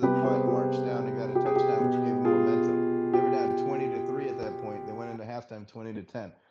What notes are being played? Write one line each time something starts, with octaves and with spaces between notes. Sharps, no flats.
C3 G3 B3 G4 B4
G#4 C5
G4
G4
G#4
G4
B2 B3
F4 G#4
G4